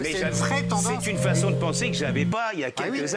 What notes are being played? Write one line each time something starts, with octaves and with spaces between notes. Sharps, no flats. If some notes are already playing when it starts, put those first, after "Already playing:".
A#2 F3 A#4 D5
D5
C3 F3 C5 D#5
A#4 D5
G#4 C5
A#2 F3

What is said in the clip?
C'est une vraie tendance. C'est une façon de penser que j'avais pas il y a Ah oui, quelques oui,